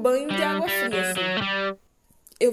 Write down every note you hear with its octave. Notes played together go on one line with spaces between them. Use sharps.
G3
G3
F#3
F#3
A3
G3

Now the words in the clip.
banho de água fria, assim. Eu